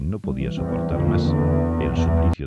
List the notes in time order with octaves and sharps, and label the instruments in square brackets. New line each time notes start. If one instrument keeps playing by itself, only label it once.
[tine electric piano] G3
E3
[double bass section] E2 [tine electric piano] C4
[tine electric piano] C4
[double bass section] F2 [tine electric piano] D3
[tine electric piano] A#3
[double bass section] E2 [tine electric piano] D3
[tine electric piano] D3
B3
B3
[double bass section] E2 [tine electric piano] E3
[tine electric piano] G3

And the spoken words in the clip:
no podía soportar más el suplicio